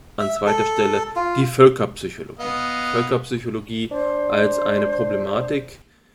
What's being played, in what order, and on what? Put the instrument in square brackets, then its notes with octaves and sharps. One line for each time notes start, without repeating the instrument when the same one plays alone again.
[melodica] E5
A4
F4
[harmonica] B3 D#5 F5
[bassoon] D4 [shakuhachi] C5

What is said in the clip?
an zweiter Stelle die Völkerpsychologie. Völkerpsychologie als eine Problematik,